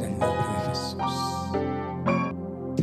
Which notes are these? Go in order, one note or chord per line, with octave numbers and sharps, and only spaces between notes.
F4 B4 D#5 G#5
G5 A#5 D6
D4 G4 A4
F2 C#5 C#6 D7